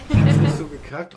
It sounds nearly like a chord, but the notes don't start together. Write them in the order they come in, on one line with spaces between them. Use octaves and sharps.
G#2 E3 D3